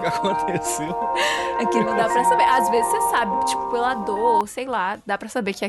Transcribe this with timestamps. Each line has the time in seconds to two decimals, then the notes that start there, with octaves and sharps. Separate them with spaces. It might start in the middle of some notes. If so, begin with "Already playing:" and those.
Already playing: A#3 C5 D#5 F5
0.17 D#4
0.29 G5
0.42 D#4
0.65 F4
0.89 A#3
1.01 C5
1.14 F4
1.37 F4 C5
1.56 A#4
1.61 F4
1.74 C5
1.85 A#3
1.91 G5
2.09 F4 A#5
2.33 F4
2.58 F3
2.81 G3 A#5
3.06 G3
3.30 C4
3.54 G3
3.78 G3
4.02 D#4
4.16 A#5
4.25 D#4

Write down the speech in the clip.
que aconteceu. Aqui não dá pra saber. Às vezes você sabe, tipo, pela dor, ou sei lá, dá pra saber que é